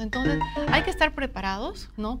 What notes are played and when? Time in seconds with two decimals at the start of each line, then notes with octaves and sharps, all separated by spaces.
0.13 A#6
0.25 D#3
0.41 A#5
0.56 D4
0.67 D#2
0.79 A6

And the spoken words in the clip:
Entonces, hay que estar preparados, ¿no?